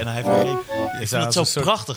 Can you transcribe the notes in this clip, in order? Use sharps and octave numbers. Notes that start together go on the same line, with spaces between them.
G#2 B2 G3 A#3 B3 D4
F#4
F2 A2 C#5 A5
F#5